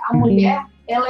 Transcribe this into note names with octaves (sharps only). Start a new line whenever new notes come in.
D#3
A#2
A#3
G3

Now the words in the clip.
a mulher, ela